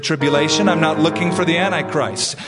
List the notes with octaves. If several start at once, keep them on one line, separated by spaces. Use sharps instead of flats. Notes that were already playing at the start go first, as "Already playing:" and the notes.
G#2 A#4
G#2
D#3
G#3 C5
G#2
G#2
A2
F#3
A2
A2 C#5
A2
F#3
A#2